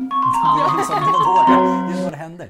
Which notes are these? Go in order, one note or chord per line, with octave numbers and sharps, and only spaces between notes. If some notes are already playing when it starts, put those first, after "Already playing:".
Already playing: C4
C#6
C6
A#5
C6
C#6
D#6
D#6
D#6
C#6
C6
A#5
A#5
F#3 C4 F#4 C#5 C6